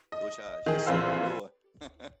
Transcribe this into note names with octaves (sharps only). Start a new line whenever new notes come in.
D#5
D#3 G#4
A#1 F2 E3 C5 F5 E6